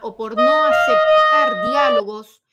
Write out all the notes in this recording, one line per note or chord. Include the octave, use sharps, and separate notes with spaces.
D#5
F5
D#5
D#5
D5